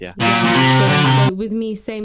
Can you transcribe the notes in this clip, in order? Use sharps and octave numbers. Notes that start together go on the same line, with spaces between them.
A#2
A#2
C3
D3
C3